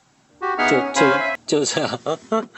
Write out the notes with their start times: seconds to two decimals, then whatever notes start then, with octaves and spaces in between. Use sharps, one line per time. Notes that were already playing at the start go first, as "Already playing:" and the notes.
0.42 F#4 G4
0.58 B3 D#4 G#4 E5 F#5 F6
0.73 C#4
0.96 C#4 C5 F5 G#5 B5
1.20 E5